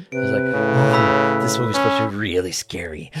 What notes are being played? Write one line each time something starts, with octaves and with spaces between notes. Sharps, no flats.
C3 B4 D7
A2 C#3
B5 E6 B6
C#4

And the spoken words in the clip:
I was like, "Ooh, this movie's supposed to be really scary.